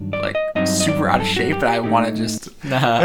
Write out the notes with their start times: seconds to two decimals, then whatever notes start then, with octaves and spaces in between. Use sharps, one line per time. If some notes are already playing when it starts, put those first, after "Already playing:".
Already playing: G2 D#3 F#3 D4
0.13 D5
0.35 D#5
0.55 G2 F#3 C4 D#4 D#5
0.80 D#5
0.88 D5
1.20 A4
1.36 F#4
1.53 G4
1.68 G4
1.83 A2 A3 D#4 G4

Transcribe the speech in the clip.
like super out of shape, and I want to just